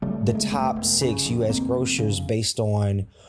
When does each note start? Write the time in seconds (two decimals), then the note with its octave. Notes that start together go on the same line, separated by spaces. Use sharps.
0.02 C#3 G3 A3
0.28 F1 A3
0.35 G#3 A#3
0.52 F1 A3 B3
0.76 F1
1.01 C#3
1.26 F2
1.50 F2 A#3 C4
1.74 F1
1.98 C#3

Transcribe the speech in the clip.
the top 6 US grocers based on